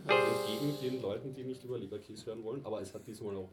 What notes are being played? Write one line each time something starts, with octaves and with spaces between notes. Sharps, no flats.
G3 G#4 C5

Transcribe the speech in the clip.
Also entgegen den Leuten, die nicht über Leberkäse hören wollen, aber es hat diesmal auch